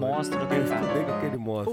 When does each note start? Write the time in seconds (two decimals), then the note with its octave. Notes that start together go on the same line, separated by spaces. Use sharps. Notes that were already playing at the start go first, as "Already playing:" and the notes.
0.12 D3 F#3
0.32 F#2 C#5
0.50 D3 F#3 D5
0.69 G#2 E5
0.83 D5
0.89 F3 C#5
1.08 G#2 D#5